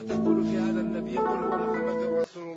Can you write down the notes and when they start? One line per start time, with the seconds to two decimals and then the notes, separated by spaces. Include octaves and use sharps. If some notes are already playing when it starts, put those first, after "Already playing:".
Already playing: A2
0.09 A1 F#4
0.26 E4
0.42 A1
0.75 F#3
1.08 B3
1.17 A4
1.25 F#4
1.41 E4 A4
1.52 F#4
1.58 A4
1.74 E4 B4
2.07 E4